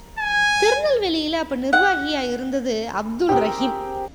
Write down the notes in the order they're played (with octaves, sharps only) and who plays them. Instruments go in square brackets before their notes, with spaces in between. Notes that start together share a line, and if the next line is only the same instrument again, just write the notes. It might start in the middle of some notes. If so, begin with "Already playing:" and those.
[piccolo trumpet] G#5
[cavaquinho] F#5
[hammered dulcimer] C4 G#4 A#4 [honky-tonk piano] G4 G5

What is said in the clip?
திருநெல்வேலியில் அப்போ நிர்வாகியாக இருந்தது அப்துல் ரஹீம்.